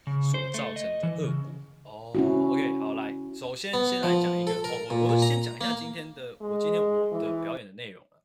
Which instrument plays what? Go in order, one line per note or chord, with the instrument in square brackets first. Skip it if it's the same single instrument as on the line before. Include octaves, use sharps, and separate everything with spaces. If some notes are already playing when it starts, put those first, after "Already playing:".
[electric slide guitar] C#3
C5
A3
D#5
E3
C#3
[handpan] C#4 E4 F#4
[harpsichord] B3
F3
A4
A#4
A#2
A#2
A#5
A#3
[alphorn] G#3
E3